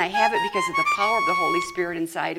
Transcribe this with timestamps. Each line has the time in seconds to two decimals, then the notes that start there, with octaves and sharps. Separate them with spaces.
0.14 G#5
0.34 A#5
0.54 C6
0.73 C#6
0.85 D6
0.99 C#6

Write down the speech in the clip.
I have it because of the power of the Holy Spirit inside